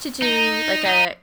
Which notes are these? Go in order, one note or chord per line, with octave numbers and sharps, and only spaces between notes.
D#4
D#4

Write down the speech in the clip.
to do like a